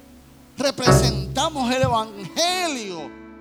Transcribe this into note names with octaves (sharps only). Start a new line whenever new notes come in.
C2 C#3 F#3 F#4 C5 C#5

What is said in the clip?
representamos el Evangelio